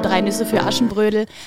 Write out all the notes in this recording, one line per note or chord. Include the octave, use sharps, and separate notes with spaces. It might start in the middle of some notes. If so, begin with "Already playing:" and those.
Already playing: D#3 F#3 A3 C4
C3 E3 G3 C4